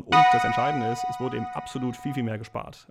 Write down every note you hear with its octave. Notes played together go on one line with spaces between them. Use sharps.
F#5 B5 D#6 A#6